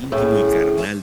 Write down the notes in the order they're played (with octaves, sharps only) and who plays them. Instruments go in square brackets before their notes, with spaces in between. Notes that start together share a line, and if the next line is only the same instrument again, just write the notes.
[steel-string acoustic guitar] A2 [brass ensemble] C#4 G#4